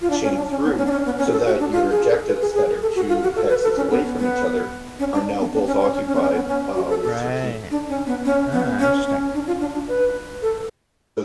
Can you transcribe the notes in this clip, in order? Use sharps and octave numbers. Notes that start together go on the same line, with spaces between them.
F4
D4
C#4
D4
C#4
B3
C#4
D4
C#4
B3
C#4
A4
F#4
D4
F4
G#4
A4
B4
G#4
G#4
A4
F#4
F4
F#4
A4
B4
A4
C#4
B3
B3
C#4
D4
B3
D4
C#4
C#4
C#4
C#4
B3
C#4
B3
C#4
F#4
A4
A4
D4
C#4
B3
C#4
B3
C#4
C#4
D4
F4
D4
D4
B4
A4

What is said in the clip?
chain through so that your objectives that are two hexes away from each other are now both occupied uh. Right. Ah, interesting. So